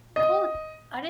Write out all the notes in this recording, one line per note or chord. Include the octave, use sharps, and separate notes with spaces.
D#5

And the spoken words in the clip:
こうあれ？